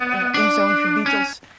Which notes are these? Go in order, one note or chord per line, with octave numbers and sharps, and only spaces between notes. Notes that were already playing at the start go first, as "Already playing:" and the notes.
Already playing: B3
D4
C#4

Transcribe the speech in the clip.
in zo'n gebied als,